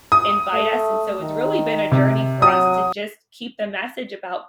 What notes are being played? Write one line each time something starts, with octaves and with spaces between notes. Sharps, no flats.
D#6
A3
D#3
C3
F#3 D#6